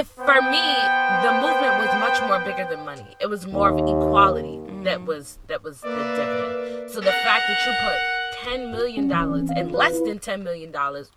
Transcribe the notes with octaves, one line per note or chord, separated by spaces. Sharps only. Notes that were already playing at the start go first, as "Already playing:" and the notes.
B3 C5 G5
D#2
A#3 B4 D5 E5
A#4 F#5
C#4
E3
C4
F5
F4
B4
E4